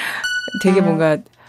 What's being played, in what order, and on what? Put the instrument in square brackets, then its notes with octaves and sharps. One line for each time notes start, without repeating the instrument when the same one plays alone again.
[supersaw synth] F#6
G3